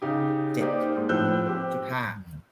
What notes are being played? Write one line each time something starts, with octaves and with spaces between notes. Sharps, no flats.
C#3 D#4 G4
A#3 D#4 G4 C5 D5
G#2
A2 F3 C4 E6 F#6 G6
C4 G4